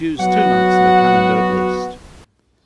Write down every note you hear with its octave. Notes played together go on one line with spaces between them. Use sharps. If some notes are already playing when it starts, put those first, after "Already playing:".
F#3 B3 F#4 F#5